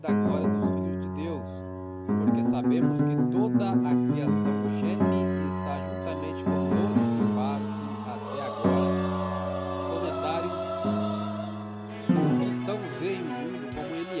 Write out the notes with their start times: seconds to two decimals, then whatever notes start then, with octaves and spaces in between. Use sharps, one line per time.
0.08 G#2
0.26 F#2
0.44 G#2
0.62 F#2
2.09 G#2
2.27 A#2
2.45 B2
2.64 B2
2.81 D3
2.99 D3
3.18 B2
3.36 B2
3.54 A#2
3.72 B2
3.90 B2
4.09 D3
4.27 G#2
4.45 G#2
4.64 G#2
4.82 G#2
5.00 F#2
6.46 F#2
6.71 G#2
6.95 A#2
7.20 G#2
8.64 F#2
10.84 G#2
12.09 F3
12.16 D#3
12.22 D3
12.30 B2